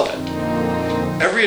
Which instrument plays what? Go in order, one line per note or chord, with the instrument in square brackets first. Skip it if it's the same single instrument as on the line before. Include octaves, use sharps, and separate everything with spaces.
[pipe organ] F2 A#2 D3 C4 D#4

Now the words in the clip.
of it. Every